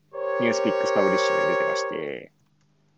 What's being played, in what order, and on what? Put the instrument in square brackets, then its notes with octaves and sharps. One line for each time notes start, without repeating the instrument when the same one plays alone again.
[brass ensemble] G4 A#4 C5 C#5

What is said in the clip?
NewsPicksパブリッシングで出てまして、